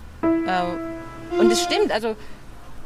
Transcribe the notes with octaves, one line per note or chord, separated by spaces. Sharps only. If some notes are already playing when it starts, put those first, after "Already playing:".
E4
F4 F5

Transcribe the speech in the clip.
Äh, und es stimmt, also